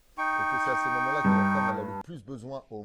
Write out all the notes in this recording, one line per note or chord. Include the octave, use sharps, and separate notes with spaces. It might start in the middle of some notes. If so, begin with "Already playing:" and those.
D#4 G5 C#6
G2